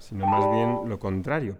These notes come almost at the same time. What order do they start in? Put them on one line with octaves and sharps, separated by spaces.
G5 A5 B5 G4 D5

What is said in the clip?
sino más bien lo contrario,